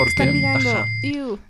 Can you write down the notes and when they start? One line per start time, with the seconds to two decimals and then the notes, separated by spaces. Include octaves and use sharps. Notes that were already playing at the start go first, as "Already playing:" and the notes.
Already playing: E2 C7
0.17 C#3 F3 A3
0.43 A2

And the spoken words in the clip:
porque- están ligando.